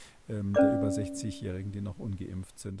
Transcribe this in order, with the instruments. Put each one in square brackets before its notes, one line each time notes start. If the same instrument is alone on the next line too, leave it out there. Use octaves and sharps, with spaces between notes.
[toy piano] C#4 B4 D5 D6